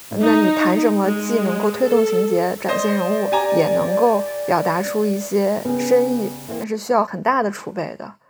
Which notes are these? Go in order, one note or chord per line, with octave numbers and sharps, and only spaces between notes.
D#4
G#3
A4
C5 D5 D#5
G4 G#5 A#5
C#3 G3 B3 G#4
E3 A#3 C4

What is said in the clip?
那你谈什么既能够推动情节、展现人物，也能够表达出一些深意，那是需要很大的储备的。